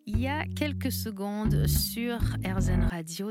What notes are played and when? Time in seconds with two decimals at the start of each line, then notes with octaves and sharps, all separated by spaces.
0.14 F#2
1.45 G#1 D2
1.75 G3
2.20 G#1 A2
2.58 F#1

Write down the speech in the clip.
Il y a quelques secondes sur RZN Radio